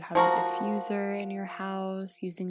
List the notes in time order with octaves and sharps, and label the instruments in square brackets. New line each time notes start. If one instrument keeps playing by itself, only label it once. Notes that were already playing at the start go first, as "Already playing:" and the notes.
[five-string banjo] F3 F#4 A#4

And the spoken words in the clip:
have a diffuser in your house using